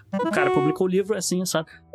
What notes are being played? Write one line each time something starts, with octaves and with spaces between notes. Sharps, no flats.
G3
B4
E4
G#3
F#4